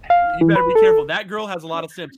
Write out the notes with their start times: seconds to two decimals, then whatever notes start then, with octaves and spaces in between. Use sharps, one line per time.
0.10 F5
0.41 E3
0.56 B4
0.75 A4